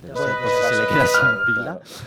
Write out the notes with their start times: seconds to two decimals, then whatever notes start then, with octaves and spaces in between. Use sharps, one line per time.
0.14 B4 D#5
1.14 F6